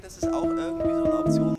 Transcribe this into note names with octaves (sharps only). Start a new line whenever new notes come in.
E4 E5
E4 E5
D#5
E4 E5
D#4 D#5
D#3 A3 C4 E4 E5